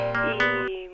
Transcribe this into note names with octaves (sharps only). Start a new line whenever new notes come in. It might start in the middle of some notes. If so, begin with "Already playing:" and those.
Already playing: A#2 G3 C4
A#3
B3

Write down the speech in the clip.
y